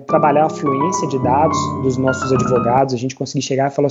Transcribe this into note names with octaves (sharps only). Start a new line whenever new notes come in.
A2 F3 G#3 D6
C#6
B5
B5
F#2 D3 F#3
C#6
C6
F6
E6
C#2 B2 F#3 D#6
E6
D#6